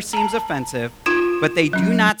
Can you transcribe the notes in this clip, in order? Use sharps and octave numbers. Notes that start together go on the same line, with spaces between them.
A5 A#5
D#4 F4 G#6
F#3 C#4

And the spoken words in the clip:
seems offensive, but they do not